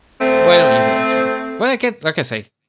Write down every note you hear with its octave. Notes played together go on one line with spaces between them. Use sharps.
A3 C4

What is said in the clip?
but I don't use it elsewhere. But I get, like I say,